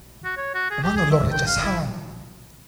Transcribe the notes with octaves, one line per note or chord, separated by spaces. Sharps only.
F#4
C#5
F#4
G#4
G4
G#4
E5
G5
F5
E4